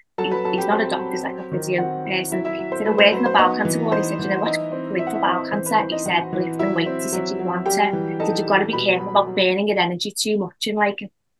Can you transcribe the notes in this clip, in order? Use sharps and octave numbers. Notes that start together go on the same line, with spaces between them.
F#3 A4 A5
B4 B5
F#3 A4 A5
G4 G5
C4
F#3
C4
D#3
C4 F#4 F#5
E4
F#3 E4 E5
E4 E5
F#3
C5
A3 B4
C5
F#3 B4
C5
B3 D#4 D#5
E3
D#4 C5
E3
D#4 E4 D#5
C4
C4 E5
F#5
E4 E5
C4
E3 C5
B4
E3 C5
D#4 D#5
E3 F#4 F#5
E3
F#3 E4 E5
C4
F#3
F#3
G3 G4 G5
E3
D#4 A4 A5
G3
B2 B4 B5
F#3
F#3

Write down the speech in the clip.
He, he's not a doctor, he's like a physio person. He said, I worked on the bowel cancer ward. He said, you know what's great for bowel cancer? He said, lifting weights. He said, you want to. He said, you've got to be careful about burning your energy too much and like